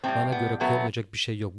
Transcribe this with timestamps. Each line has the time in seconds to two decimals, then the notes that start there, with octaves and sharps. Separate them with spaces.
0.04 A2 G3 C4
0.32 B3
0.60 B2 F#3 A3 B3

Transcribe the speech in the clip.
Bana göre korunacak bir şey yok.